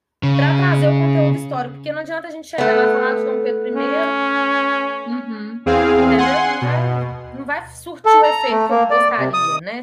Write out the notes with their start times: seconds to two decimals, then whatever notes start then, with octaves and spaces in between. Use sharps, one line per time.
0.23 C#3
2.58 A3 B3
3.75 C#4
5.66 E2 C4 G#4 F5
6.18 F#5 G#5 C6
6.61 B2
8.05 A4
8.23 A#5
8.51 A3
8.70 A#3
8.91 D5
9.19 C3
9.34 D#6